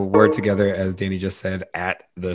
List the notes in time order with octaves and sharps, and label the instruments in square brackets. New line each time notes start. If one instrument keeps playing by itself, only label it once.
[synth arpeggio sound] D#4 A#4 A5 C#6